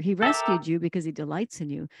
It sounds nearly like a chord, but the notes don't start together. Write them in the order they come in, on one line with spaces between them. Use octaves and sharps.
A4 E5 G4 A#4